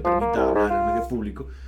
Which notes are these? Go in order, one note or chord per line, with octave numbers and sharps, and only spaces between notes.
F3
A#3
C2
G#2
F4